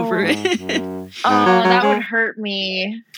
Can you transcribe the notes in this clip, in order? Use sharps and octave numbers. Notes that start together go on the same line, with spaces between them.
G#2
F#2
G#2
F#3
F#3
G#3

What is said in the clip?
over it. Oh, that would hurt me.